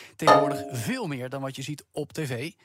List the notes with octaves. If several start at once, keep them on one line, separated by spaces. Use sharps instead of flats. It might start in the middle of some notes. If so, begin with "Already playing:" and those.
C#3 D4 D#5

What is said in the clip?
tegenwoordig veel meer dan wat je ziet op tv.